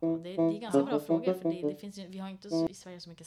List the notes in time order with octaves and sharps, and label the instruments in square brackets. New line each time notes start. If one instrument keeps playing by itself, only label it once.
[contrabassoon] E3
E3
C#3
D3
E3
F#3
E3
D3
E3